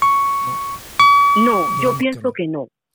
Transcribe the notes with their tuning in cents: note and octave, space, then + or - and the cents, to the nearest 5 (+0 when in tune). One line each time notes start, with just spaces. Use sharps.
C#6 +5
C#6 +45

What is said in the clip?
¿No? No, yo pienso que no.